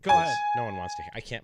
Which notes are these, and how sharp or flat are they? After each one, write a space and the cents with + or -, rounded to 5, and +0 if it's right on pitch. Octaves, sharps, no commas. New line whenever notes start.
G#5 +0